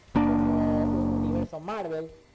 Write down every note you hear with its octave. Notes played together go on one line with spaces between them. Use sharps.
F#1 A#3 D4